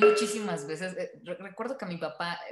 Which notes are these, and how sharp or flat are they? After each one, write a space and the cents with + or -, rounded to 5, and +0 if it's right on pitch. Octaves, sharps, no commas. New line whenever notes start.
G#4 +20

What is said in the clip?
muchísimas veces. Eh, recuerdo que mi papá,